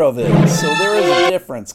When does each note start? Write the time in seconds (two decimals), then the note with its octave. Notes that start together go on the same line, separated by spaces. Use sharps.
0.18 D3 E3 F3 G#3
0.48 A5 E6 A6
0.90 F4 C5 F#5 C#6